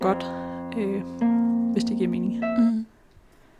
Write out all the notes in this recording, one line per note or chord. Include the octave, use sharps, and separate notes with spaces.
F2
A#3
E5